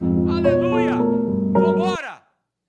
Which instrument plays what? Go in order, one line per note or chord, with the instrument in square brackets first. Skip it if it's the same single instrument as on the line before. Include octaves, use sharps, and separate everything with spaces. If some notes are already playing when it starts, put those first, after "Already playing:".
Already playing: [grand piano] F2 G#2
F3
B2 C#5
B2 A4
A3 A#4
G2
F#3 A#4